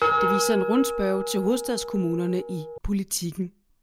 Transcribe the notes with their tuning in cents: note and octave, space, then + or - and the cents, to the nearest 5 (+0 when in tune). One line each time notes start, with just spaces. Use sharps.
A#4 +30 G#5 +5 E6 -45